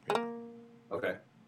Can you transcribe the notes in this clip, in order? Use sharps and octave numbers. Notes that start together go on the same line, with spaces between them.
G#3
A#3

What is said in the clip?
Yep. Okay.